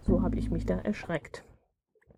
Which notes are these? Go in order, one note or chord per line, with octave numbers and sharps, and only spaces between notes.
G#1 A3 A#3 C4